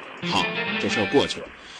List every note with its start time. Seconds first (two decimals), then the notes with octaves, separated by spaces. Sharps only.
0.23 F3
0.39 A3
0.56 A#3
0.68 G3
0.73 A3
0.90 G3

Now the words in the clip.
好，这事儿过去了，